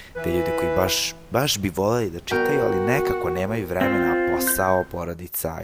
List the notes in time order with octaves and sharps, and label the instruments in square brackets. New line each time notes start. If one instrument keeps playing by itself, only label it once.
[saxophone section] E3 B4
[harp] B3 A#4 G5 [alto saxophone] F#4
[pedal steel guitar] C4 F4 [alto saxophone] C5
[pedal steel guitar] G6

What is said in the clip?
te ljudi koji baš, baš bi voleli da čitaju, ali nekako nemaju vremena, posao, porodica